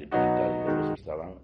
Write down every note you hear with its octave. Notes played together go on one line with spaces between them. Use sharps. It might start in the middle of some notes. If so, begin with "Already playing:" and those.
B2 F#3 B3 D#4 F#4
D#3 G#3 D#4 F#4